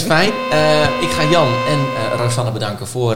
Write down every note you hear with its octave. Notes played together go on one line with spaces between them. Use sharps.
B3 C5